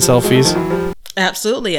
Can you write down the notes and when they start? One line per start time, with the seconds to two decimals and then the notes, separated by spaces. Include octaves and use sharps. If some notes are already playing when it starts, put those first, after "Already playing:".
Already playing: F3 G3
0.24 F#3 G#3
0.34 G3 A3
0.45 D#3 F3
0.55 E3 F#3
0.70 F3 G3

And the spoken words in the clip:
selfies? Absolutely,